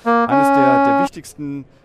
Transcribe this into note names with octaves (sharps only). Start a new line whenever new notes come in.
A#3
C#4